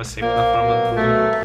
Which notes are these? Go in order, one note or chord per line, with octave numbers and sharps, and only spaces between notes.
A#2 F3 A#3
B2 F#3
B2 F#3 A3